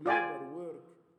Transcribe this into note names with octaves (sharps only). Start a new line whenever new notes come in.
F4 D5 G5 G#5